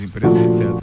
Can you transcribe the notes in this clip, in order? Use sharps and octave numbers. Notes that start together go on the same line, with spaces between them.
A#2 F3 A3 D4 F#4